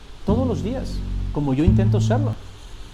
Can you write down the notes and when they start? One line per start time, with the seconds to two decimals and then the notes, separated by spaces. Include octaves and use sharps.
0.29 F#1
1.67 A2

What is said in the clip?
todos los días, como yo intento serlo.